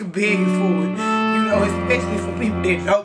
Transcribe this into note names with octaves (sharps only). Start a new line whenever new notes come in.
F#3 D4
A3 A4
F2 G3
F2